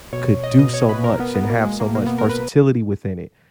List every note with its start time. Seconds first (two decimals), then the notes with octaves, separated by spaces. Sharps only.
0.13 B2 C#5
0.44 D#5
0.58 B2 D#5
0.74 C#5
0.89 B4
1.04 B2 A#4
1.20 B3
1.35 B3
1.49 B2 A#3
1.65 G#3
1.80 A#3
1.95 B2 A#3
2.06 B3
2.18 A#4
2.29 B4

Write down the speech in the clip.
could do so much and have so much versatility within it.